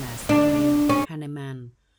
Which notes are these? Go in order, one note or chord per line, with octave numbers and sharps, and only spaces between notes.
D4
C#4